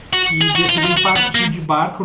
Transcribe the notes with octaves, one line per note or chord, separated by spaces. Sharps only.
F#4
G#4
F#4
F4
D#4
F4
F#4
B3
A#3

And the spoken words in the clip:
e decidem partir de barco